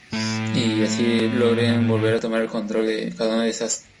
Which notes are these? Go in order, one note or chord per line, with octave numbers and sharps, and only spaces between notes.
A2 A3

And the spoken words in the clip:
y así logren volver a tomar el control de cada uno de esos